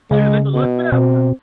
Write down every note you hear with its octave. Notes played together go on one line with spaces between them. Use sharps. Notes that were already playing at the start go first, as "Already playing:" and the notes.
C#3 G#3
B2
B2 C4